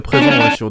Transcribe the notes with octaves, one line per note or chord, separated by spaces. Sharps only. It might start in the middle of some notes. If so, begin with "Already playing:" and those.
C#4
D4
C#4
D4